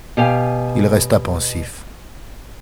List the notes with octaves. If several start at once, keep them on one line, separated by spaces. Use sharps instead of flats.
B2 G4 F5 G5 G#5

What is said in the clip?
Il resta pensif.